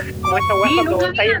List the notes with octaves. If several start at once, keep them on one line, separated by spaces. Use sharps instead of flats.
D6
F#5
C#6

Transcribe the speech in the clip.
como esta Sí, cuando en vi.